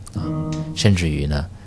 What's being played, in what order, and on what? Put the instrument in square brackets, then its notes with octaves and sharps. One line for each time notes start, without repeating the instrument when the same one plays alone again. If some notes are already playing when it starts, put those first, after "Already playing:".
[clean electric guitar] G#2
E2
D#3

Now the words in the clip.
啊甚至于呢，